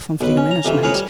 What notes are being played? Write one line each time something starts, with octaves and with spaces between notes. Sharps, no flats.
B1 B4
C#4
A#5
F2 C3 E3
G#4 A#4 B4 C#5
G3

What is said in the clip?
vom Pflegemanagement.